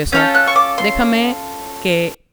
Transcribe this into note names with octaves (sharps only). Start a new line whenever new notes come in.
C#4 F4 A4 G6
F#6
C#6
D6
C6